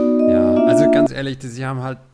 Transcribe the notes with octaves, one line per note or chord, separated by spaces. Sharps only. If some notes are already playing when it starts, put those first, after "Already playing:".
Already playing: B3 D#4 F#4 D5
D#5
A#3 D4 F4 E5